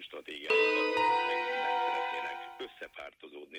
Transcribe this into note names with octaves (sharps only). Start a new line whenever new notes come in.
D#4 A4 B4 C5 D#6
F4 F#5 G5 A#5